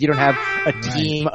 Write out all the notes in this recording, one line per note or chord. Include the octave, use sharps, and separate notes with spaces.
A4
F4
G4
A4
G4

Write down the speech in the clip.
You don't have a team right.